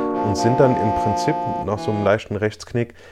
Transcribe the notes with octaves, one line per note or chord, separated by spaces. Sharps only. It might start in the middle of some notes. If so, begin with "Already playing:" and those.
Already playing: A#3 D4 F#4 A#4
F3
F3
E3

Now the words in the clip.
und sind dann im Prinzip nach so einem leichten Rechtsknick